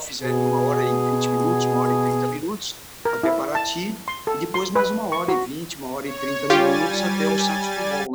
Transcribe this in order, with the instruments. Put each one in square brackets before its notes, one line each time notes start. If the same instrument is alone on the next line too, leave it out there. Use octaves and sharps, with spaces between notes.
[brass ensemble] B2 G#4
[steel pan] A#4
E4
A5
C6
A4
C6
B4
C#6
F#4
[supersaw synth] C#5
[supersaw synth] G3 G#5 A6 [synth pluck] F4 G4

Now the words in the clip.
Fizeram em uma hora e vinte minutos, uma hora e trinta minutos até Paraty e depois mais uma hora e vinte, uma hora e trinta minutos até o Santos Dumont